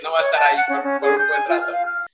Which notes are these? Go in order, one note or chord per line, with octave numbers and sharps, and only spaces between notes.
C#5
A5
F#5
C#4
C#4
G#4
G6
G#5
F4
F6
F5
F6